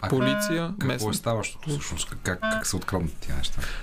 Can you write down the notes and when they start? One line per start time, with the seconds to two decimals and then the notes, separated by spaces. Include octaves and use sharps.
0.20 G#3
2.42 A3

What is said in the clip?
А Полиция, Какво местна е ставащото всъщност? Как, как се откраднат тия неща?